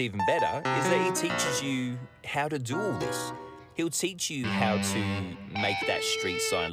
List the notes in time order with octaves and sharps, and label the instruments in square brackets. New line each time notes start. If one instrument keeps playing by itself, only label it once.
[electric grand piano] A5
A5
C3
F#3
D#4
A#1
B4
[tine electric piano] B2 D#4 F6 [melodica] C#5 F5 A#5
[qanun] G4 B4 G#5
[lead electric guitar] G2
F5 G5
A4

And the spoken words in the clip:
even better is that he teaches you how to do all this. He'll teach you how to make that street sign